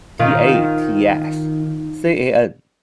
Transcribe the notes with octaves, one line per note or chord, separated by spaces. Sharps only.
D#3 F4